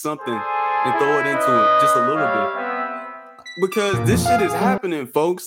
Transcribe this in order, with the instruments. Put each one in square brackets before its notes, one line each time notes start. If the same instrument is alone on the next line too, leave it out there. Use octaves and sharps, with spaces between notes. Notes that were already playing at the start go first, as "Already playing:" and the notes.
[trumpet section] G#4 A4 C5 D5 G#5
E4
C#4 B4 D#5
G3 G4 C#5 E5 F5
B3 C4 B4 E5
[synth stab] B6
D6
A#2
F2
F5
G#4
G3